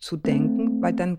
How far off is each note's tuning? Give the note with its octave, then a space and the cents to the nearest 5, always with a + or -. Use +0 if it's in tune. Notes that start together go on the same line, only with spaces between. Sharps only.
A3 +15 C4 +0